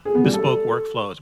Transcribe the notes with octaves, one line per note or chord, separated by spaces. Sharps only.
G#4
B3
G3
A4